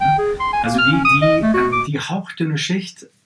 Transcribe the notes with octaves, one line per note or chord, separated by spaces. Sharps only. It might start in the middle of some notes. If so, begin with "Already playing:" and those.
G5
G#4
C6
G#5
A#3
F6
C#4
D#6
D#5
A3
F#4
D6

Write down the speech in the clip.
Ne? Also die, die, ähm, die hauchdünne Schicht